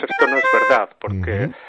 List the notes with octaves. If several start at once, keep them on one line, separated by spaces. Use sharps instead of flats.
G5
A#4
G#5
E5
C5